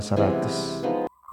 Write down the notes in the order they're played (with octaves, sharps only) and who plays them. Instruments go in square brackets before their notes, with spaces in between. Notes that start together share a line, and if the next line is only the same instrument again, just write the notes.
[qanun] C3 E3 G#3 B3
F3 G#3 B3 D#4